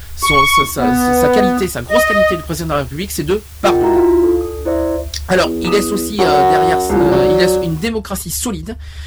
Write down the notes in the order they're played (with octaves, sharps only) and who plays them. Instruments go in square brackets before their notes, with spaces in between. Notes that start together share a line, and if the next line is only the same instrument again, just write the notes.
[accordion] C#6
B3
D#5
[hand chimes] F4 G#4 A#4 D#5 F#5 G5
D#4 E4 F#4 E5 A#5
E4 F4 F5
D4 A4
D#6
E4 C5 D5 E5
[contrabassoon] E2
[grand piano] D#6 E7
[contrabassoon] F#2 [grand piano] C#4 [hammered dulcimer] F#4
[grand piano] C2 E3 F3
[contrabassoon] F#3 [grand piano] D4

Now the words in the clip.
sa qualité, sa grosse qualité de président de la République, c'est de pardonner. Alors, il laisse aussi euh, derrière, euh, il laisse une démocratie solide,